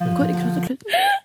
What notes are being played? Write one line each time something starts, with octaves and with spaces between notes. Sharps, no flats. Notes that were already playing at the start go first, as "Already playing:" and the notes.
Already playing: F3
D3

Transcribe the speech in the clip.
Hvor